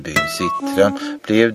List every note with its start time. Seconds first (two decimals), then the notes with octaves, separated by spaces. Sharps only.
0.16 E5
0.40 C#6
0.61 C#4
1.00 D4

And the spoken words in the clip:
byn Sittra blev